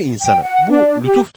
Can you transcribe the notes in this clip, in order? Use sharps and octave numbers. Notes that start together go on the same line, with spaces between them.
G5
F#5
D4
G4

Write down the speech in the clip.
insanı bu lütuf